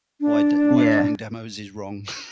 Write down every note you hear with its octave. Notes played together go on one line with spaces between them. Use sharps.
D4